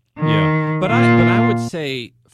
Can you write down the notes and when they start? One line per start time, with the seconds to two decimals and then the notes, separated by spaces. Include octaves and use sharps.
0.19 D#3
0.87 A#2 F4